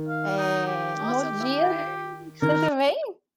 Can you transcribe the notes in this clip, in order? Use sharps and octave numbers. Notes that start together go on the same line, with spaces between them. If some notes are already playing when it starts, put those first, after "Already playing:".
Already playing: D#3
F5
D#4
G4
D#3 A#4